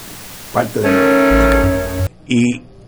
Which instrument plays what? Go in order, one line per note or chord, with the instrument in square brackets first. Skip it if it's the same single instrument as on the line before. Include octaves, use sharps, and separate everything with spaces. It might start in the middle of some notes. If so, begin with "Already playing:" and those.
[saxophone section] D#3 A3 C#4
[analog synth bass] A1
F#2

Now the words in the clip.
parte de nosotros. Ok. Y